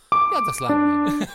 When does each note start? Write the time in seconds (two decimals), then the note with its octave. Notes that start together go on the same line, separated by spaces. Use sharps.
0.12 D6
0.69 D4